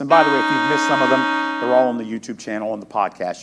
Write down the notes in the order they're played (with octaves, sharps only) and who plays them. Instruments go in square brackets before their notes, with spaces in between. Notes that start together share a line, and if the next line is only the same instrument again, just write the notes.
[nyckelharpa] C#4 D#4